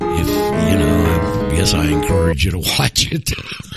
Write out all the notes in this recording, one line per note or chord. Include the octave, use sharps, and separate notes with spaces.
F3 G#4
D4
G#3
G#4
A2 A3
A3
D4
G#3
A2
G#2 B3
G#3
G#3
G#4
D4
G#4
E3